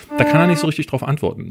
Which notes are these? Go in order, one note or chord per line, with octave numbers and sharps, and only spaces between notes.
D4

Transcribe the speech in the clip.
da kann er nicht so richtig drauf antworten.